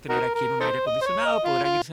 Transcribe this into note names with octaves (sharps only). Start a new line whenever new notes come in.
D#4 F#4 A#4
A#4
D#4 A4 C5
D#5
C5
C#5
D#5
F4
F4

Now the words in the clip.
tener aquí en un aire acondicionado, podrán irse